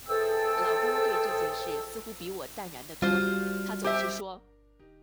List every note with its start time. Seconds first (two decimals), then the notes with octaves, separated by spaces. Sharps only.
0.08 E3 G#4 A4 C5 G5 E6
3.02 G3 F4 F#4 C5
3.84 G4 C5 E5